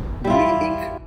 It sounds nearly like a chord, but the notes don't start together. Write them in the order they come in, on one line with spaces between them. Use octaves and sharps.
G3 E4 F4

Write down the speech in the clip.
ये एक